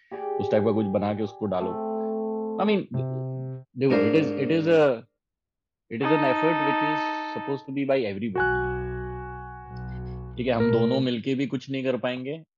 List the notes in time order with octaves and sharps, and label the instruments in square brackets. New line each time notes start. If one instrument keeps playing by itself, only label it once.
[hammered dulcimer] G4 G#4 D5 G5
A3 C4
[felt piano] C3
[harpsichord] G#2 D4 A#4 C5 F5
[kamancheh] D#4 A4
[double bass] B1 [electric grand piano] F#4 G#5 F#6
[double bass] B1
[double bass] B2 A3 [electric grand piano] A#4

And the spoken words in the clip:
उस टाइप का कुछ बना के उसको डालो। आई मीन देखो it is it is it is an effort which is suppose to be by everybody ठीक है, हम दोनों मिलके भी कुछ नहीं कर पाएँगे